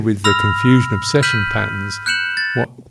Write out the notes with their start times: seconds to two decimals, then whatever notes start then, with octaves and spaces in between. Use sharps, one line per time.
0.24 B5 E6 F6 A#6 F7
1.23 F6 G6 B6 D#7 F#7
2.06 F#6 G6 C#7 E7 F#7
2.37 A6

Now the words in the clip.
with the confusion obsession patterns, what